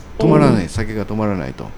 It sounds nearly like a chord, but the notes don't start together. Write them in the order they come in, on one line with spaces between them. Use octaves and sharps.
A3 E3 G3